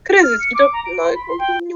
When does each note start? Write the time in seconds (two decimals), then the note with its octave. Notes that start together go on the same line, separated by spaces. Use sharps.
0.23 F6
0.40 C#7
0.54 D6
0.73 A#5
0.85 D7
1.00 C6
1.15 B5
1.28 C6
1.39 G5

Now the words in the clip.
kryzys i to no, nie